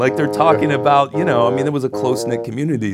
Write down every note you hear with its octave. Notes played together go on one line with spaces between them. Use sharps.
G#2
G#2
G2
G#2
A#2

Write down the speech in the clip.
Like they're talking about, you know, I mean, there was a close knit community,